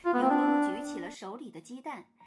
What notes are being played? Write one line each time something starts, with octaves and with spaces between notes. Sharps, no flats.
F4
B3
C4
D4